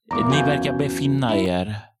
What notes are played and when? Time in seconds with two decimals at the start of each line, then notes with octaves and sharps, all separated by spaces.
0.11 E2 A#3 A#5 D6
0.30 F#2 F3 C#4 F#4 G#5 G6
1.29 E4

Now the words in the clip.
Ni verkar befinna er